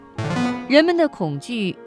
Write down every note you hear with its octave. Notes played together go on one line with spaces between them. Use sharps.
A2
D3
F3
B3